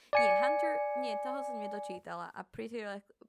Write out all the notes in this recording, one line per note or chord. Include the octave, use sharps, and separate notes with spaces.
D5 G#5 C#7